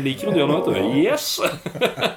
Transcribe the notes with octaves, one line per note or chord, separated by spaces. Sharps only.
F2 C3 F3 A#3 C#5
C#5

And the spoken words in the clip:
Liker å gjøre noe, vet du. Yes!